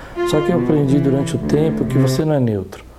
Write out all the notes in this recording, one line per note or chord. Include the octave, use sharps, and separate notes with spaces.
F4
B2
E3
D2
C3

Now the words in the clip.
Só que eu aprendi durante o tempo que você não é neutro.